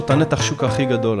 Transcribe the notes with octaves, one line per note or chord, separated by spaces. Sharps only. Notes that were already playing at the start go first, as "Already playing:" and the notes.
Already playing: A#3
A2 C3
A2
A#3
A2 C4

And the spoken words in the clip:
את הנתח שוק הכי גדול